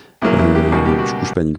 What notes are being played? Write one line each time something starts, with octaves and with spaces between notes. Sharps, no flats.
C#2 C#3 F#3 A#3 E4
E4
G4
C#2 B2 G3 A#3 F#4
G4
F#4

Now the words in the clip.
Euh, du coup, je panique